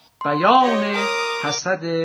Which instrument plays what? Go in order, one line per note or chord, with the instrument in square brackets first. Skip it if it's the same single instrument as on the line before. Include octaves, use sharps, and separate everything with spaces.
[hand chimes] C6
[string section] G4 C#5 D#5
[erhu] A#4 [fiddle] D6 [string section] D#6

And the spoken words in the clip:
بیان حسد